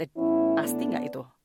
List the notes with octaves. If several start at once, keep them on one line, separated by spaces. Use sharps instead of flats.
A2 E3 B3 C#4 E4
B3 D4